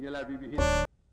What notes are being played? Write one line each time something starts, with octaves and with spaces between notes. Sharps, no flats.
D1 D#3 D4 C#5